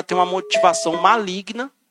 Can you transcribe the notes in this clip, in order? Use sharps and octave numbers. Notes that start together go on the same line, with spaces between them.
G#4
E5
F4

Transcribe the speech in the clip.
tem uma motivação maligna